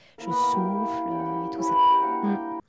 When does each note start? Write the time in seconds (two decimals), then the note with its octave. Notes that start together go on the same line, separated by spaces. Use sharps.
0.18 A#3 E4 A#4 A#5
0.30 B3 B4
0.42 A#3 A#4
0.53 G4 G5
0.65 A#3 E4
1.10 G3 C#4 E4 G5
1.19 F#5
1.26 G4 G5
1.56 G3 C#4 E4
1.67 B4 B5
1.79 A#4 A#5
1.90 G4 G5
2.01 G3 A#3 D4 F#4 F#5
2.24 G4 G5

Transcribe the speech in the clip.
je souffle et tout ça. Mm.